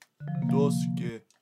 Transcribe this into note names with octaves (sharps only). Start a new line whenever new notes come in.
D3
F3
C3
A#3
F3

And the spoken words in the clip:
Durchge.